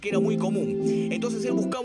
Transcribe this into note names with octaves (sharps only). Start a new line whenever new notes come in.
E3 A3 C4 G4
E3 A3 C4 G4
F#3 C4 E4 B4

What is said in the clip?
que era muy común. Entonces él buscaba